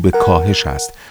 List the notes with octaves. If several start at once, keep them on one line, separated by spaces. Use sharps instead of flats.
A#4 F#5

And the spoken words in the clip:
به کاهش است